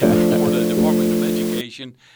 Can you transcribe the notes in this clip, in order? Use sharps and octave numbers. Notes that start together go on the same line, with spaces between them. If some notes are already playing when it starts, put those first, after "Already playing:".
F3 A3 D4
F3 A3 D4